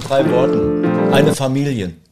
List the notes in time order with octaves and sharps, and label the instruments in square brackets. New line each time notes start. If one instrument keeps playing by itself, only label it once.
[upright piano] D#3
[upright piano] F3 [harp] A3 D4 A4
[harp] A#2 A3 C4 F4 A4 [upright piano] F3
[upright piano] G3
G3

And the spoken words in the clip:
drei Worten. Eine Familie.